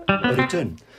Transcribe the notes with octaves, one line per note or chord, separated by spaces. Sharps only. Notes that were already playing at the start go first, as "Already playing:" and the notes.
G3
B3
C4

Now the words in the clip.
A return.